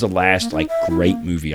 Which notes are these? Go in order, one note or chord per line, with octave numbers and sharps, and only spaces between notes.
A#4
A#3
D#4
E5
E4
A#3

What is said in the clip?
the last like great movie